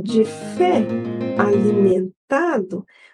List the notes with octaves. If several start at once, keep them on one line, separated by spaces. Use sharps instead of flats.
D#3
D#3
G#3
C4
A#2
A#2
G#3
C4
A#2
A#2
G#3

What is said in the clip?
de fé alimentado,